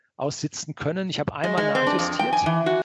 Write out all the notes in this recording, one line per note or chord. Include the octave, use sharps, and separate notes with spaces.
G#3
G#3
C4
D4
F2
G5
G#5
E3
F#4